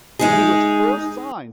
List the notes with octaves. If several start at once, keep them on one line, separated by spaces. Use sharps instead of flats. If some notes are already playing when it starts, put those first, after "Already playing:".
G#3 D#4 G#4